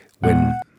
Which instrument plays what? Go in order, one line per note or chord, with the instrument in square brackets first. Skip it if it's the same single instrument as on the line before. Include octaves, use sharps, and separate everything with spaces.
[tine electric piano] A#2 G#3 B3 F#5